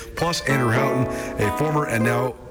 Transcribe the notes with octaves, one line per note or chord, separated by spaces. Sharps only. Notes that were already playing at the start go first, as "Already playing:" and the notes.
D5
A2 E5 G5
B2 A3 C#4
B3 D#4 B4
G#4 C5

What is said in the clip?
Plus Andrew Houghton, a former and now